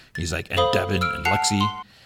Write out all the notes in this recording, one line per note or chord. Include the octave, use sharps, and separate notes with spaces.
A6
A4 C5 F5 B5 D#6 G7
E6 F6 D7
F#5 A5 F#6 C7 C#7 F7
C6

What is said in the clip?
He's like, and Devin and Lexi.